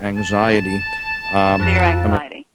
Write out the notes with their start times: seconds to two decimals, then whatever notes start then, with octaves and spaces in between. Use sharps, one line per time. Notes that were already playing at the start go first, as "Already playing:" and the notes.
0.17 A5
1.59 F2 F#6 A#6